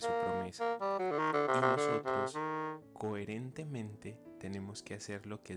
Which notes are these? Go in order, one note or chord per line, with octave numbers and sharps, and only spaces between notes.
A#3
A#3
G3
F#3
D3
D#3
D3
C3
C3
D3
C3
D#3